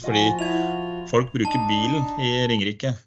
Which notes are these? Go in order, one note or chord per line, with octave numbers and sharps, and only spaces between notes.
F3 F4 F#4 D#5 G#5
E4 D#5 G#6 F7
D4 D#4 A5